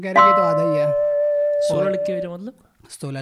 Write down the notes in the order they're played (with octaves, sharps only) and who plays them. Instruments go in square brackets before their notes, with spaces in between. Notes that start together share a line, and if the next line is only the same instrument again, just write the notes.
[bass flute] D5 [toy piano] F5 C6 E6